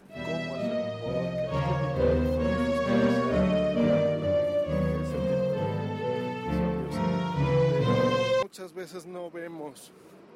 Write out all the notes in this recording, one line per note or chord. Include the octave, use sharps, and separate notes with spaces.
E2 B2 G3 E5
A2 F#3 A#3 D#5
C2 C3 F3
D#2 C#3 F3 A#3 C#5
D#2 D#3 G3 B3 C5
B2 F#3 A#3 C#5
B2 G3 A#3
D2 D3 F#3 A3 D#5
G2 D#3 G3 A#3 D5
F#2 D3 F3 D5
D#2 D#3 F#3 B3 C#5
D2 C#3 F#3 A#3 C5
G#2 D#3 G3 B3 A4
B2 F#3 B3
D2 D3 F3 A3
G2 D3 F3 A3 A#4
D2 C#3 E3 B4
A#2 F#3 B3 C5